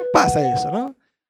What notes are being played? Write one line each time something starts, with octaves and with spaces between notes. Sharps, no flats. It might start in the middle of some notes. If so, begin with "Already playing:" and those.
Already playing: B4
F#5
F#5